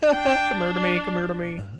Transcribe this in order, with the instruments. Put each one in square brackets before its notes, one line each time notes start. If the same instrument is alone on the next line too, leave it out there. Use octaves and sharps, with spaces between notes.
[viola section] D4 [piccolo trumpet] G5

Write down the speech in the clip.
come here to me. Come here to me.